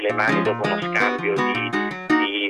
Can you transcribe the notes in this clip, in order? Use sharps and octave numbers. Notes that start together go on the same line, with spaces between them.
A#2
F3 G#3 C#4
A#2
F3 G#3
F3
B3 F#4
F3
G#3 B3 F#4
A#2
G#3 D#4 F#4
F#3
A#3 D#4 F#4